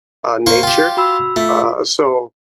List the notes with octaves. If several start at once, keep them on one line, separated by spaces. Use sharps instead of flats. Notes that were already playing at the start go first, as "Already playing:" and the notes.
A#3 C5 C#6
F4 G4 G5
F#4 B5 E6
A3 F4